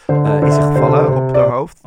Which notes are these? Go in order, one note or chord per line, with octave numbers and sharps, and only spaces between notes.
D3 C5
A4
D3 C5
E5
D5
C3 C5
A4
C5
C3
D5